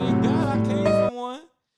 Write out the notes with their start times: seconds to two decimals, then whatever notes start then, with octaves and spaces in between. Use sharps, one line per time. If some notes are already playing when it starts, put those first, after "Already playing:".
Already playing: C3 F#3
0.08 A2
0.23 A2
0.39 G3
0.54 A2
0.70 G3
0.86 G3 D#5